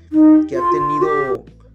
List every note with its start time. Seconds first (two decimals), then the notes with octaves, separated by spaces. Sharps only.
0.13 D#4
0.54 F4
0.75 F4
1.02 G4